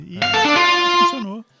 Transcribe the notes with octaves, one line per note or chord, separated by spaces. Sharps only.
F5
A4
D4
F4